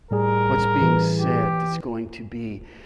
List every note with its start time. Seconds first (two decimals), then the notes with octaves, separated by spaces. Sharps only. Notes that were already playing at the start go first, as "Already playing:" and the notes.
0.11 A2 G3 G#4 A#4
0.82 E3
1.20 G4